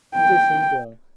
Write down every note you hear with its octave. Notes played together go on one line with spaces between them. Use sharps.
G5